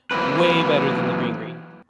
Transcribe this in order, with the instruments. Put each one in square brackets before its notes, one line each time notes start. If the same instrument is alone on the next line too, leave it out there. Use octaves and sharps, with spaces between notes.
[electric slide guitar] E3 F#3 A#3 C4 B4